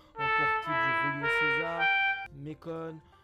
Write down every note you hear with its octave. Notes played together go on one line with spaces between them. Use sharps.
A4
E4
A#4
G5